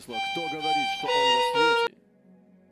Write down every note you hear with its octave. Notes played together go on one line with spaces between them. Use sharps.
G5
G5
B4 A#5
A#4